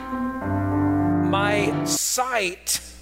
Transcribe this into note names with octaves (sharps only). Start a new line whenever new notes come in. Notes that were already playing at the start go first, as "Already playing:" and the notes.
Already playing: C4
C4
G2
D3
F3
D3
E3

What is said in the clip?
my sight